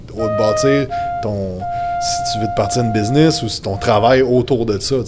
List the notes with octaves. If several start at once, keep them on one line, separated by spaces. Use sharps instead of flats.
D#5
F5
F5
F5